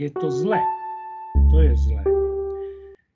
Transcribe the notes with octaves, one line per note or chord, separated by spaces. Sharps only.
F#4
A5
C#2
G4